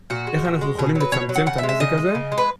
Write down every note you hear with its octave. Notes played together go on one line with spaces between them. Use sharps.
A#2 F#4
G#3
A#2
G#3
B2 G#4
F#3
B4
B2 C#5
F#3
F#5
C#3 F#5
E5
G#3
E5
C#3 D#5
G#3
C#3
G#3
B4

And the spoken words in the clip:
איך אנחנו יכולים לצמצם את הנזק הזה,